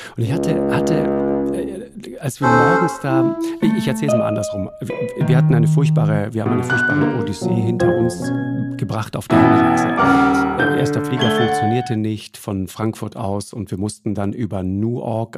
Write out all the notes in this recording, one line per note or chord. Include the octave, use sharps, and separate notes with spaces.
C#2
D#2 C#4 A4 C5
E4
A3
D#5
B4
D#3
B2
F#6
D3
A#3
A#2 F3 F#3
F2 F3 C4 G#6
B2 C#4 G#6
A1 B2 E3 B3 E4
D#1 C#3 A#4 F#5 D6 F6
D3 G6
A3 G#6 G7
F#5 A6